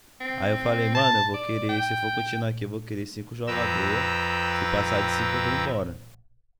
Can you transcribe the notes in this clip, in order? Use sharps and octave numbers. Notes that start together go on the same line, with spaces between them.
C4
A5
D5
G5
F2 B4 G5 A#5 E6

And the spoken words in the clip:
Aí eu falei, mano, eu vou querer, se eu for continuar aqui, eu vou querer cinco jogadores. Se passar de cinco, eu vou embora.